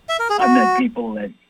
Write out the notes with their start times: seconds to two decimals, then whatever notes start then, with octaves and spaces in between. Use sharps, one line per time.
0.09 E5
0.19 A#4
0.30 G#4
0.40 F#4